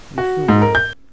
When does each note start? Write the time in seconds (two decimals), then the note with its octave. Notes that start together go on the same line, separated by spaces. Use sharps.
0.18 F#4
0.48 G#2
0.62 A#4
0.75 G6